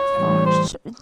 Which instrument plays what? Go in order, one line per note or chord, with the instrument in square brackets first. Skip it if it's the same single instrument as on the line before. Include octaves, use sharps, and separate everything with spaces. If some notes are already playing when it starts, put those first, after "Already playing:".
Already playing: [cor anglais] C#5
[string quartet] A2 E3 G3
[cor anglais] C5